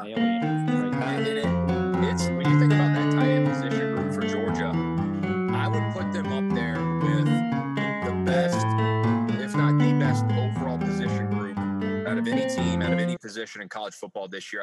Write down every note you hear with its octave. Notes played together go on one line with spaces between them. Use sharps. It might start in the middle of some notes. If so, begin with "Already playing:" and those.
A#3
D#3
B3
C#3
A3
F2
F#3
F2
F3
D3
G#3
D3
C4
C#3
A3
G2
A3
E2
E3
G2
F#3
A2
G#3
G2
G3
E2
E3
D3
A#3
C#3
G#3
F#2
F3
A2
A3
A#2
G#3
D3
B3
A2
G#3
E2
G3
G#2
G#3
G2
A3
A#2
C4
F2
F3